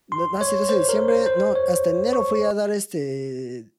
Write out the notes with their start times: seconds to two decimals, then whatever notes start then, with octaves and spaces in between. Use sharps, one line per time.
0.12 C6
0.41 C#5
0.69 C5
0.89 A#4
1.08 C5
1.26 C5
1.55 C#5
2.13 C#6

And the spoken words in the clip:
No, sí, 12 de diciembre. No, hasta enero fui a dar este.